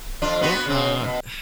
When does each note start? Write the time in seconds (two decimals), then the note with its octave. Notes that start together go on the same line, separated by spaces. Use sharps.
0.22 F2 D4 F4
0.41 B3 C4 F#4
0.66 C#3 C4
1.00 F#2 B2